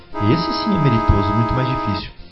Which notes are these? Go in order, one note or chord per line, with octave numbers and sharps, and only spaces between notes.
D#4 E4 G#4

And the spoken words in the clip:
esse sim é meritoso, muito mais difícil.